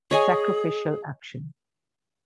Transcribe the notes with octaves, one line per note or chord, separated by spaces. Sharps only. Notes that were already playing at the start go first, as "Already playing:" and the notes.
G#4 C#5 D#5 G#5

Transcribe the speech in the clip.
sacrificial action.